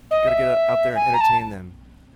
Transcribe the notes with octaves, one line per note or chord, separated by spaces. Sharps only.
D#5
E5
G#5
A#5
A5